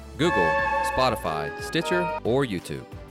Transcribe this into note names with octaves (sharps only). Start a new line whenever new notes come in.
C#5 A5
G#4
A#4 D#5